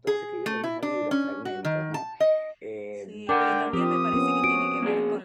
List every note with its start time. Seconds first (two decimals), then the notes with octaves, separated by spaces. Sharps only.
0.07 G#4
0.46 A3
0.64 E4
0.83 D4
1.11 C#4
1.45 F#4
1.65 D#3
1.94 A5
2.20 D#5
3.29 D4 A#4 F#5 G5 D6
3.73 F3 C4 G4 D#6
4.13 B3 C#4
4.44 F#4 D7
4.82 A#3 G#4